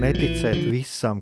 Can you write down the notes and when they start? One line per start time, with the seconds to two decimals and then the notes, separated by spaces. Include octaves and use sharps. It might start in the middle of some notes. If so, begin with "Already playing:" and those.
Already playing: A#1 A#2
0.14 F3
0.19 E3
0.53 D3 F3